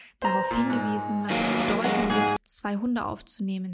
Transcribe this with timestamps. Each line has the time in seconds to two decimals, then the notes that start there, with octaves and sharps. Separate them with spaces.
0.22 C5 A#5
0.51 A#2
0.70 G#2
1.30 D#3 F#3 A#3
1.84 F#2 G#3 F#4
2.10 G#2 G#4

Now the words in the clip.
darauf hingewiesen, was es bedeuten wird, zwei Hunde aufzunehmen.